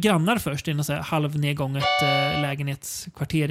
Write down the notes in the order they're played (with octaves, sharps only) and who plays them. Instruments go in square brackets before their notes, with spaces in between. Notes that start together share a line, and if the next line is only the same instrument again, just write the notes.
[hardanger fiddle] D5 F#5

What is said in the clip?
grannar först i något halvnedgånget eh, lägenhetskvarter